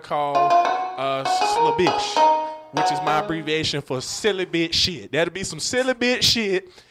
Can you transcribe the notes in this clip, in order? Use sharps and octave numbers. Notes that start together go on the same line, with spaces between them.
F4
F4
F#4
F#4
G#4
A#4
G#4
D#4
F#3
G#3